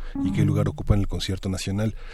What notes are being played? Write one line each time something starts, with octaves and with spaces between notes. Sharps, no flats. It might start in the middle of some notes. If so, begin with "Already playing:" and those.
C#4
G3
D3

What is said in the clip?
y qué lugar ocupa en el concierto nacional.